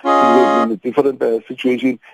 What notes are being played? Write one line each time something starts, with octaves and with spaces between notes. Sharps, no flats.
C#4 F4 G#4 D#5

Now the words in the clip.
it would have been a different uh, situation.